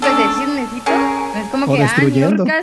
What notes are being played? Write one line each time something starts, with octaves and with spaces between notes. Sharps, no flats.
C#4 D4 A4
C#4 G#4 A#4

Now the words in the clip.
pues el chismecito no es como O que, ah. Niurka